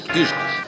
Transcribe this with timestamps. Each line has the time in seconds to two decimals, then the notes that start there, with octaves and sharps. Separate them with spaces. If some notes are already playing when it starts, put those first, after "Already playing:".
0.09 F#2 C#3 E3 G#3 F4
0.25 G4
0.40 G4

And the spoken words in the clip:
petiscos.